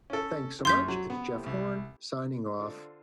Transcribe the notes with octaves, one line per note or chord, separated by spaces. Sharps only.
C#4 A4
F#2 C6 G6 B6
F#3
B3
C2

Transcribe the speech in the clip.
Thanks so much. It's Jeff Horn signing off.